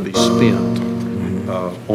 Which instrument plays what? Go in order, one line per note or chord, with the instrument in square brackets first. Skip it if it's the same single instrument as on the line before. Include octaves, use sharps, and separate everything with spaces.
[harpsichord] F#2 A#2 D#4 F4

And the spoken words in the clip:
be spent uh,